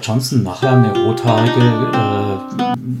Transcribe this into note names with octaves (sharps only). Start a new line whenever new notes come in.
G4
F4
D#4
D4
D#4
D4
C4
B3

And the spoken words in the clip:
Johnson nachher eine rothaarige äh,